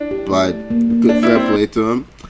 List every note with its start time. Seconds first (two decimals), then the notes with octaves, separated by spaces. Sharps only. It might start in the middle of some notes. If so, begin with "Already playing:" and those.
Already playing: D4 E4
0.11 G4
0.31 A3
0.50 G4
0.70 A#3
0.90 A#3
1.09 D4 C5
1.23 E4
1.29 A#3
1.35 C4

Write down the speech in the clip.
but good fair play to him.